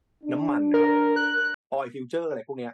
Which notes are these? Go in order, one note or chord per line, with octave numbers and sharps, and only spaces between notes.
D4
A#4
F#6